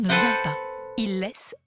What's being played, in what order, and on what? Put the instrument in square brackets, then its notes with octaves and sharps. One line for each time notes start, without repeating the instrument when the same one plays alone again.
[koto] A4 B4 C5 F#5 G5